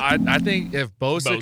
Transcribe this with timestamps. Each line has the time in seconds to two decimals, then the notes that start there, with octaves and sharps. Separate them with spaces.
0.11 C4
0.14 D4
0.17 A3
0.20 F3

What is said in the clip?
I, I think if Bosa, Bosa.